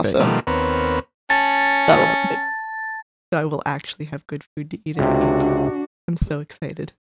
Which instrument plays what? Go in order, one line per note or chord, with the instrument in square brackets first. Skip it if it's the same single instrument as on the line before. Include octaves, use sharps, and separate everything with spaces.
[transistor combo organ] B2 D#3 F3 G3 A3 A#3
D#2 B3 C4 A#4 B4 C#5
[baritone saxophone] C#4 [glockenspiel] A5 [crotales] A6
[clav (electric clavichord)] C#2 C3 [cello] D4 F#4